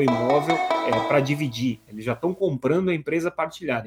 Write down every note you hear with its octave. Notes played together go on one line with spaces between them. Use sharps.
E4
F#4
F#4
E4
E4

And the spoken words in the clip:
imóvel é, para dividir, eles já estão comprando a empresa partilhada.